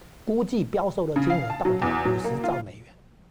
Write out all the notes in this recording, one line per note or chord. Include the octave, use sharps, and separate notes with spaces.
C#3
F5
A5
F#3
E2
F#3
A#3
F4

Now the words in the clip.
估计标售的金额到达五十兆美元，